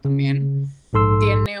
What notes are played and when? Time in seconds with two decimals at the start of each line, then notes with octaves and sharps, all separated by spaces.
0.05 C#3
0.93 A#1 G#2 A4 C6 E6